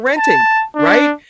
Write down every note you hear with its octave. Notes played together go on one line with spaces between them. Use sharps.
A5
D4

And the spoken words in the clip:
renting, right?